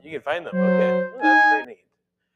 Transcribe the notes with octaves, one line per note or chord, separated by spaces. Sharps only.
F#3 C5
D#4 G#5